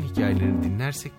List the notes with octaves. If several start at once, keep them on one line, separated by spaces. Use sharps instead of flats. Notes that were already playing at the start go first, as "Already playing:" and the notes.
Already playing: F#2
B3 C#4
F#2
B3 C#4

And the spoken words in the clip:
hikayelerini dinlersek